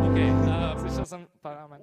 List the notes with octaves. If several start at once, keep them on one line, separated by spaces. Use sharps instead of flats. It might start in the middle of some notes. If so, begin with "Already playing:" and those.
Already playing: G1 G2 E3 A3 C4
C2 C3 E3 A3 C4